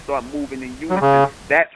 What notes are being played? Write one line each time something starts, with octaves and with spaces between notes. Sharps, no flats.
F#3
G3
C#3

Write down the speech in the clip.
start moving in unison, that's